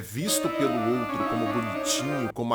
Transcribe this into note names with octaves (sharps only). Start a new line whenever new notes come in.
D5
D#4 C#5
E4 D5
D#5
D#4
F5
D4
D4
C#4
E4
D#4 F5
C#4 E5
D4
D#4 C#5
D#4
D5
F4
C5
G4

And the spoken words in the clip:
visto pelo outro como bonitinho, como